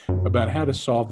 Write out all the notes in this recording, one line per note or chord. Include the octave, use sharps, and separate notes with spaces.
F#2